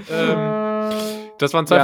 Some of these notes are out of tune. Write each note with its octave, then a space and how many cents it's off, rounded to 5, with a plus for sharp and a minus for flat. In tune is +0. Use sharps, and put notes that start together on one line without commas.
A3 -45